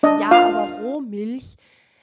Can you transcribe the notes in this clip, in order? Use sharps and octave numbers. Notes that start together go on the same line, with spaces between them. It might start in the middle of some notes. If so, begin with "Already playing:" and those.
D4 D#5
F4 F5